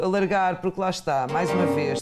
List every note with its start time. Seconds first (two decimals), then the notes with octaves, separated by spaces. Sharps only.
0.17 A5
1.29 A#3 C4 C#5
1.48 G2 G3 A#3 B3 C#4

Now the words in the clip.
alargar, porque lá está, mais uma vez,